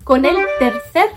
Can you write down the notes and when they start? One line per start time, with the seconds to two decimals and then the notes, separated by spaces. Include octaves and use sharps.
0.22 F4
0.34 G4
0.45 D5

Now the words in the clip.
con el tercer